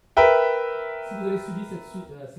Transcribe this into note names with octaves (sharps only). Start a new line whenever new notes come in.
A#4 B4 E5 G5